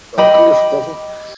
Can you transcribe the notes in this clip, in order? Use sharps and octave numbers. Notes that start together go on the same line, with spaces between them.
G4 D#5 B5